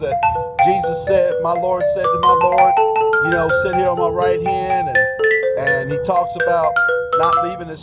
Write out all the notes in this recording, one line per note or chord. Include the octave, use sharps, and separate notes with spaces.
F5
A5
B4
F5 G5
B4
D5
B4
F5
D5
B4 D6
C6
B4
A5
F5
G5
A4 A5
A4 A5
F6
G5
G6
C5 F6
G5
A4
A4
G5
G5
C5 A6
A4 A6
B6
C5
B4 A6
B4
F5
B4 G6
F5
F6
B4
B4 E6
D6
F5 E6